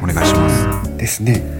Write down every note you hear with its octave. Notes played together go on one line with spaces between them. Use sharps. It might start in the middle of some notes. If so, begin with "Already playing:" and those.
G2 D#4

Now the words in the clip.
お願いします、ですね。